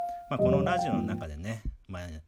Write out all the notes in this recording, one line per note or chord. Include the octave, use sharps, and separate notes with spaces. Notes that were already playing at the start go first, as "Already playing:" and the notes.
Already playing: F5
F2 C3 G3 D#5
C#5
F5
G5
G#2 F3 A#3